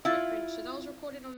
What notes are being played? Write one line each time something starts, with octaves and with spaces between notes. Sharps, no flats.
E4 F4